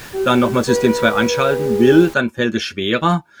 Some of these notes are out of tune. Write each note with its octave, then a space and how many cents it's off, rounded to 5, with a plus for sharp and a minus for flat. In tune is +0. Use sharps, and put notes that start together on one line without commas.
G4 -35
B4 -30
G#4 -40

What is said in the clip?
dann nochmal System 2 einschalten will, dann fällt es schwerer